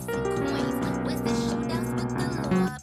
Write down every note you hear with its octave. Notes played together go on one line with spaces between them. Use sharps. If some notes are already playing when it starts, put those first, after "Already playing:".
Already playing: B1
A#4
B1
G4
A#2
C#4
A#2 B3
B1
B1
C#2 A#3
C#2
B2
B2
C#2
C#2
F#3